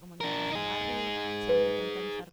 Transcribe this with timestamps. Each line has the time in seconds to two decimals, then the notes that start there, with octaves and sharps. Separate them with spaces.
0.21 D4 A#4
0.51 D#4 G#4
1.49 B4